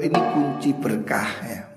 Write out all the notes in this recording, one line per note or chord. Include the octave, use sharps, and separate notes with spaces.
A#3 F#4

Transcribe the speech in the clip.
ini kunci berkah ya.